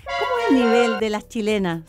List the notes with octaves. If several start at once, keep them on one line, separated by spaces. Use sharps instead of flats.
C#5 F5 B5
A#4
C5 F#5 F6